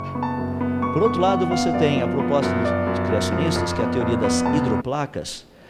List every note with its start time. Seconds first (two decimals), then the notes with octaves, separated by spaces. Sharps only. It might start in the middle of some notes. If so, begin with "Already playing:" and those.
Already playing: F#1 C#6
0.15 B3
0.23 A5
0.38 F#2
0.61 B3
0.82 B3 C#6
1.05 B3 C#6
1.28 B3 F#5
1.51 B3 F5
1.73 F#2 D5
1.96 F3
2.20 B3
2.42 F#2
2.64 F#2 D5
2.87 F#2
3.09 F#2
3.32 F3
3.56 F2
3.79 B3
4.01 F2
4.24 B3
4.46 F1 A5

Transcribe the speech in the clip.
Por outro lado, você tem a proposta dos criacionistas, que é a teoria das hidroplacas,